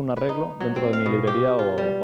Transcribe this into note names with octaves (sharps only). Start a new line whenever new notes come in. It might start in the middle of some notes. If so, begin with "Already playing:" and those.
B4
D#4
F#3
C4
F5
B2
G4
F4
G3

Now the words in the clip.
un arreglo dentro de mi librería o,